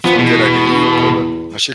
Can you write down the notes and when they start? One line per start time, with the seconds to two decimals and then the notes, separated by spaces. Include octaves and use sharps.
0.05 F3 B3
0.19 E2 B2